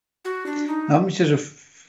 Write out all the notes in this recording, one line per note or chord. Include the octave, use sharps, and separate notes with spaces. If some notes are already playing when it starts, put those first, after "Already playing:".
F#4
D4
D#4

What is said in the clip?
No myślę, że